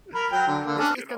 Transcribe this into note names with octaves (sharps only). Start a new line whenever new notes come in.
A#4 B5
F#3 G5 A#5
D3
D3 A#3
C#4 D4 A5